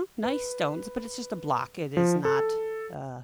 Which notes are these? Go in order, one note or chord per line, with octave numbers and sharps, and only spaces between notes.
B4
F3
A4